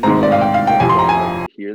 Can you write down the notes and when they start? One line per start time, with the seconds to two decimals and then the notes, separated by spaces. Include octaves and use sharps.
0.03 G#2 D#3 G#3 C4 A#5
0.23 D5
0.32 F5
0.41 G5
0.54 F5
0.67 G5
0.80 F2 C3 F3 G#5
0.89 C6
0.99 A#5
1.09 G#5